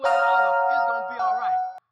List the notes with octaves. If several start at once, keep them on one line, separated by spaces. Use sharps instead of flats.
C#5 F5 F#5 A#5 D#6 F6
F#5